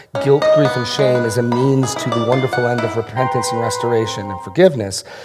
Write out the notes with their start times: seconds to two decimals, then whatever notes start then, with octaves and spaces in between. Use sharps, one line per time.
0.15 C#4
0.42 D#5
0.65 B3
0.99 G#3
1.15 B4
1.52 B5
1.83 G#4
1.96 E4
2.12 D5
2.32 F4
2.53 F#5
2.78 E4
3.16 B4 G5 A#5 C6
4.03 C4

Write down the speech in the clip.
guilt, grief, and shame is a means to the wonderful end of repentance and restoration and forgiveness.